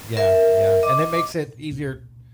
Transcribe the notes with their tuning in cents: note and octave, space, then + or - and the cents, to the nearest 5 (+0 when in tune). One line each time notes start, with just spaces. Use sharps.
A#4 +0 E5 +0
D#5 +25 D6 +0